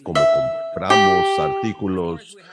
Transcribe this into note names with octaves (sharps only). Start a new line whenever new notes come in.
E5
G4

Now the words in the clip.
cómo compramos artículos,